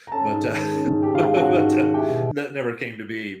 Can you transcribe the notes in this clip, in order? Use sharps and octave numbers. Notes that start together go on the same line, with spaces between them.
A#5
C#4 A4 A5
G#2
D#3
G#3
C#4
G#2
D#3 G4 G5
F4 F5
G#3
F4 F5
C#4 F#4 F#5
G#2
D#3
G#3
E4 G4 G5
B2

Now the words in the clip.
but uh, but, but uh, that never came to be.